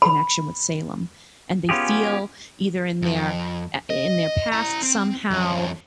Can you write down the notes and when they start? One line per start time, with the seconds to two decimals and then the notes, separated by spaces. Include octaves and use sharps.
0.02 B5
1.69 B3 C#4 F4 G4 G#4
3.02 F2
3.90 D#5
4.52 E4 A#5
4.82 C4
5.31 F2 C#4